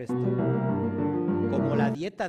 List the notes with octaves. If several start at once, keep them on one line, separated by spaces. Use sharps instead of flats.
B2
G3
C2
A#3
G2
A#3
D3
F3
G2
A#3
C2
A3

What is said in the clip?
esto, como la dieta